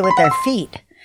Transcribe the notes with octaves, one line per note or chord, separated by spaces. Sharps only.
C6
B5
F#5
E6
C6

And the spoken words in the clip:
with their feet.